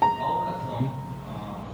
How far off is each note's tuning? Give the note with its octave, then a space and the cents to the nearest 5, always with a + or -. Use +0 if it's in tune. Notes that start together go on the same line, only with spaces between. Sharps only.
A#5 -10